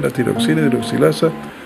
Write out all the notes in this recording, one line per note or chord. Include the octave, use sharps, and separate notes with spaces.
C3
A#3 F5
A#3
D2
D2
D2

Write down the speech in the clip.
la tiroxina hidroxilasa